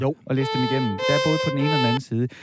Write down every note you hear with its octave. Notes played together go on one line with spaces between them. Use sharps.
A4
C5
A4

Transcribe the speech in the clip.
Jo. Og læse dem igennem? Der er både på den ene og den anden side.